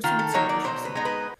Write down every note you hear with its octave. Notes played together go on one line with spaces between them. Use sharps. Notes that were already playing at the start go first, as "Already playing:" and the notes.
D#3 F4
A4
F#3 A#3 D#4 C#5
D5
B2 C5
B4
G#3 B3 D#4
B4